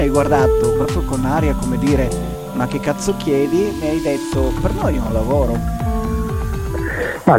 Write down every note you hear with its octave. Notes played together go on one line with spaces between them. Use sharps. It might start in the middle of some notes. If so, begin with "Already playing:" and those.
Already playing: A4
A4
C4
G3
D3
F2
G3
A#3
E4
E4
D4
G3
E3
A#3
A3
G4
E4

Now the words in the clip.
hai guardato proprio con aria come dire ma che cazzo chiedi mi hai detto per noi è un lavoro Ma